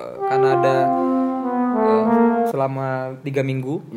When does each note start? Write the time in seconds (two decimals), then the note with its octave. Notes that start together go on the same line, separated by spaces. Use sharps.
0.19 G4
0.51 F4
0.81 C4
1.43 B3
1.74 A3
2.05 A#3